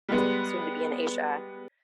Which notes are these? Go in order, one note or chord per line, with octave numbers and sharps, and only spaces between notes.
G3 G#3 B3